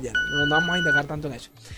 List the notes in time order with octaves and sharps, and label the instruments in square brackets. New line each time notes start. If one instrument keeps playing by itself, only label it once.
[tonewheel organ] F#6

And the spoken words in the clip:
llena. No, vamos a indagar tanto en eso.